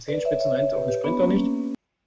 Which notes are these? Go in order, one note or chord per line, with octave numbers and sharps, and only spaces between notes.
B4 D5
C#5 E5
C#5 E5
C#5 E5
G4 B4
G4 B4
B3 D4
A#3 C#4